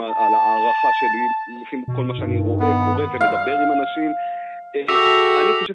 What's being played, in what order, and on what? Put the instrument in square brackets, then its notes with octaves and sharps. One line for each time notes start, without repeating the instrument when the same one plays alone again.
[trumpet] A5
[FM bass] B2
[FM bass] G2 [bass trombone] D#3
[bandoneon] B3
[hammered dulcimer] F5
[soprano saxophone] F#4 [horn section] G#4 A4 G5 [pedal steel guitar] E5 [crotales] D6 A#6 F7